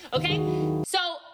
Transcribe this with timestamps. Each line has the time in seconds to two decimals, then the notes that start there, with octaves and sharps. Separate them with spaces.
0.15 D#2 D#4
0.29 D#2 G#4
0.38 F#4
0.45 F#3 E4
0.61 D#3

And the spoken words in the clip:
Okay? So